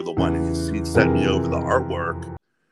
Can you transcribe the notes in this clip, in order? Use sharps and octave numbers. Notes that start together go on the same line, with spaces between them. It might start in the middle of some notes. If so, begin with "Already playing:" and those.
Already playing: G4
E2 C#3 E3
F2 C3 E3 G#4 A#4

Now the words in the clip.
the one. He, he sent me over the artwork,